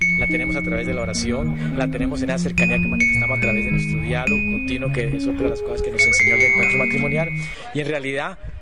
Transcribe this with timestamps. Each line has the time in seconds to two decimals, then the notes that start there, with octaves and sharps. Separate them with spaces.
0.01 F3 C#7
0.30 D#4
0.58 F3
0.87 G2
1.15 A#3
1.43 D#3
1.72 C4
2.00 C4
2.29 F3
2.58 F3 D#7
2.85 A#3
3.00 C#7
3.14 A#2
3.42 G#3 D#7
3.71 D#3
3.99 F2
4.27 G#3 D#7
4.56 C4
4.85 C#3
5.13 C#4
5.41 G#4
5.70 G#4
5.98 G2 C#7
6.20 C7
6.27 G4
6.40 C#7
6.55 G3
6.63 D#7
6.84 A#3
7.12 D#3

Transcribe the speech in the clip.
La tenemos a través de la oración, la tenemos en esa cercanía que manifestamos a través de nuestro diálogo continuo, que es otra de las cosas que nos enseñó el encuentro matrimonial. Y en realidad